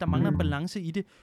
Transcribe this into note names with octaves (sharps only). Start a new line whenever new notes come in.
F2
C3
E3
D3
F2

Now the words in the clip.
Der mangler en balance i det,